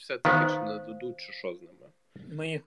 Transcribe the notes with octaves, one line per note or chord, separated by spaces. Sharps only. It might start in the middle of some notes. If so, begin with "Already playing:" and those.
D#3 B3 C5 F5